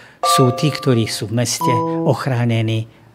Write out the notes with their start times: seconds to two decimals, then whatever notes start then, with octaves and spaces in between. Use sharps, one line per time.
0.23 C5 F5 D6
1.61 E3 B5